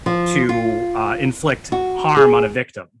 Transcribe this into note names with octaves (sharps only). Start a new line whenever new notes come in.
F3
F4
F#4
G#4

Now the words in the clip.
to uh, inflict harm on a victim.